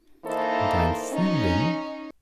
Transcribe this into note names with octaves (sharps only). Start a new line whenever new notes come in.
E3 A#3 D#4 A4 C5
C#4 D#4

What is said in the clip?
dein Fühlen